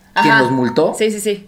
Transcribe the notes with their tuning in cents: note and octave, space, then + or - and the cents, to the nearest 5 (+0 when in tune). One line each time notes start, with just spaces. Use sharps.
A#5 -20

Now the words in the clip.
quien Ajá. los multó Sí, sí, sí.